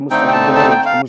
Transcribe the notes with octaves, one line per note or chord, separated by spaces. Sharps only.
D3 A3 C4 D#4 G5
G5
A5
A5
G5
F5